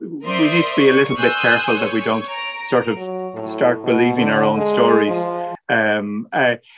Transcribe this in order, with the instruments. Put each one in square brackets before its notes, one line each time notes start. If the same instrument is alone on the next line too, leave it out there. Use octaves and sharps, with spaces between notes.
[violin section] A#4 C5 D5 E5 C6 D#6
C#6
G#5 C6 D#6 E6 F#6 G6
C#5
A#5 D7
[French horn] F#3
A2
B2
D3
G#3
F3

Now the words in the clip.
we need to be a little bit careful that we don't sort of start believing our own stories. Um, uh,